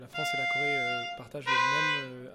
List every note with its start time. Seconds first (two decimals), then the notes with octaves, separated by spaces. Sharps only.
0.15 F5
1.47 B4 C5